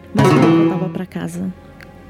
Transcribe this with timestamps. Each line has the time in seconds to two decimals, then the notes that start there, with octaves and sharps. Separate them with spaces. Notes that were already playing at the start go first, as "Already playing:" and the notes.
0.19 C#3
0.24 F#3
0.30 D#3
0.36 C3
0.42 E3